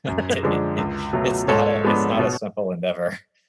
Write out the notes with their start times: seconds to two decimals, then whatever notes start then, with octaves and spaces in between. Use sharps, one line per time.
0.08 F#2
0.43 D3 F3 G#3 D4
0.78 C#2
1.13 B2 F#3 A3
1.48 G#2 A4 C#5
1.83 F3 G#3 B3 D4
2.19 B2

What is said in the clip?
It- it- it's not a it's not a simple endeavor.